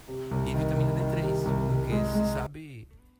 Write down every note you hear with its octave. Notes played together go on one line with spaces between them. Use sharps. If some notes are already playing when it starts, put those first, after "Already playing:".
C3
C2
D#3
C2
D#3
C3
C2
C2
G#3
G#3